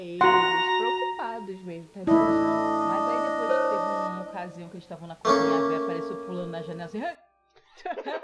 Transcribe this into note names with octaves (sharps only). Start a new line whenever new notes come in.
F#4 F#5 A#5 C6
A3 D4 E4 D#5
A#4 C5 C#5
A3 A#3 C#4